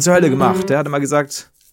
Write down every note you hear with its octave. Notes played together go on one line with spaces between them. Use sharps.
F#3
F#3 G3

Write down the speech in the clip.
zur Hölle gemacht. Der hat immer gesagt,